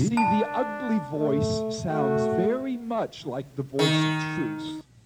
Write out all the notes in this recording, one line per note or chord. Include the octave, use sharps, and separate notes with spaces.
D4 A5
A3
A3 F#4
D#3